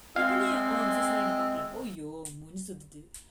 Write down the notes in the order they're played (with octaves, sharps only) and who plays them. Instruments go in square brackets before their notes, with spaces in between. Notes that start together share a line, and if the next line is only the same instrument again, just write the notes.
[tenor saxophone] G#3 [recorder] C4 [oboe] E5 [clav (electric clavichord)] F5